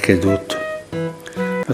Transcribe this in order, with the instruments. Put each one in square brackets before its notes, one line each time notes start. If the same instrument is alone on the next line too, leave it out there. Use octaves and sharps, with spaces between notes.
[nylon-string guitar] E3
[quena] E5
D#5
[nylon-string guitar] E3
[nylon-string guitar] F#3 [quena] B4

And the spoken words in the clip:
creduto. Lo